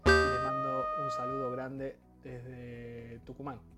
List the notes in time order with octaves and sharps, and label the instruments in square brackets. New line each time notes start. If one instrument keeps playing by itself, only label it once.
[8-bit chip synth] D#2 G4 G6 [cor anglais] D#5